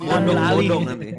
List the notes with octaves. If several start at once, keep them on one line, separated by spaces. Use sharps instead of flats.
A2 E3 G3